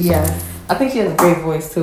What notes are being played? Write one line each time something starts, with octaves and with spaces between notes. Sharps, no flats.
F2